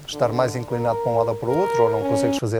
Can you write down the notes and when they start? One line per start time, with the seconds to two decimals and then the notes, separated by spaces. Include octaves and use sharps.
0.13 D3
0.70 A#4
1.47 A#4
2.01 C#4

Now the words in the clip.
estar mais inclinado para um lado ou para o outro, ou não consegues fazer